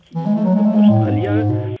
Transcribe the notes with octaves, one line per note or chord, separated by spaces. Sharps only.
E3
G#3
A3
F#3
G#3
A3
G#3
A2
G#2
G#2
G#2
B2